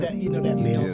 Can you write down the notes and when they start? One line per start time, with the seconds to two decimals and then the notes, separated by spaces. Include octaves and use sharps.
0.09 G3 A#3
0.26 C#3 G4
0.43 G3 A#3
0.61 A#2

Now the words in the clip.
That you know that You male do.